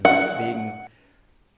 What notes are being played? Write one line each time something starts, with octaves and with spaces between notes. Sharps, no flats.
F#5